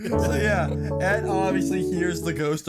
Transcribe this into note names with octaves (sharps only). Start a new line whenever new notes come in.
E2 D3 A3 A4 C#5
A4 C#5
F#4 A4
F#4
E4 G#4
C#4 E4
D4 F#4
E4 G#4
E4 G#4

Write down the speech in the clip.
Charlie. So yeah, Ed obviously hears the ghost